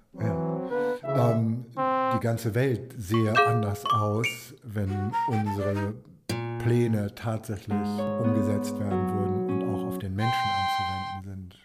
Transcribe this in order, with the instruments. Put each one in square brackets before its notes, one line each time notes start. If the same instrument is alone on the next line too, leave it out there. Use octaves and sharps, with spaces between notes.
[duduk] E3 [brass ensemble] F#3 C4
[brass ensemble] D3 A#3 B3 [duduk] B4
[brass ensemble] D2 E3 E5 [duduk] C#3
[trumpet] C4
[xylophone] C#6
G#4 F5 D6 G6 E7
C#6 D6
C#7 D7 F7
[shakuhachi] F#4
A#5
G5
A5
D5
D#4
[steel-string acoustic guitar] A#2
[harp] G#2
C#5
B3
F#3
C#4
[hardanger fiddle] G5 C6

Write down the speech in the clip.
ja. Ähm, die ganze Welt sehe anders aus, wenn unsere Pläne tatsächlich umgesetzt werden würden und auch auf den Menschen anzuwenden sind.